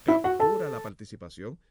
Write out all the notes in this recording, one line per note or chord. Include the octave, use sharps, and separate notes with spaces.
E4 E5
F#4 F#5
A4 A5